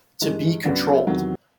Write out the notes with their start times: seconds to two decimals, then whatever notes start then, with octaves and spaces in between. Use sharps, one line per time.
0.21 G2 E3 G#3
0.64 C#2 C#3 F#3 B3 D4
1.07 E2 C3 D#3 F#3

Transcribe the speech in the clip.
to be controlled.